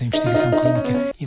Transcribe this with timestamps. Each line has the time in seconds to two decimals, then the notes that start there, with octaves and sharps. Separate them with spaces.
0.13 D#4
0.26 F4
0.35 D#4
0.39 F4
0.52 D#4
0.65 D#4
0.75 C#4
0.84 B3
0.94 C#4